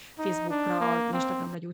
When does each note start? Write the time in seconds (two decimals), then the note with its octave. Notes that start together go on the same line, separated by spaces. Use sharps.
0.19 D#4
0.50 D4
0.80 A#3
1.13 C4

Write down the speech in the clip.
Facebookra, Instagramra,